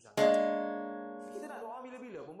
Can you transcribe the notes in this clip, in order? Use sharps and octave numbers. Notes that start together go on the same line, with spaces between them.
G#3 A#3 D4 C#5